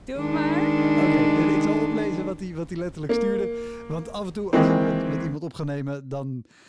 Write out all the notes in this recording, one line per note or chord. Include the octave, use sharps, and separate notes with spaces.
D#3 G#3 D4
A#3
D#3 E3 G#3 A#3 C4